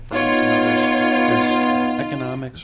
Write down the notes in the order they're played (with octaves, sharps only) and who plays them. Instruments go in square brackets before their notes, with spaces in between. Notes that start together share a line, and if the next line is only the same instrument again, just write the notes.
[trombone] B3 [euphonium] D#4 [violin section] F4 [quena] C#5